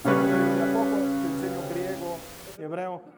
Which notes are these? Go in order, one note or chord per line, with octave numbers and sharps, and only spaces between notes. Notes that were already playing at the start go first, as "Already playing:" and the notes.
C#3 G3 C#4 A4 B4 C#5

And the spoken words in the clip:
Siempre te digo, de a poco te enseño griego, hebreo.